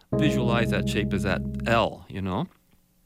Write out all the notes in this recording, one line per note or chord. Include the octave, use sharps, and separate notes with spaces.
C2 G#3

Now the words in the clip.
visualize that shape as that L, you know.